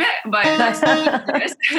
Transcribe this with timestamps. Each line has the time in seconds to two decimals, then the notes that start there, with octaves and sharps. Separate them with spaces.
0.44 D#4
0.86 D#4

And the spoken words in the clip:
it, but that's the